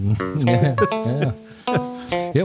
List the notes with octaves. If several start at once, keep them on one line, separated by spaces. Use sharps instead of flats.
F#2
F3
C#5
A3
B3
F3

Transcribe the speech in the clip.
Ja, ja, ja, ja.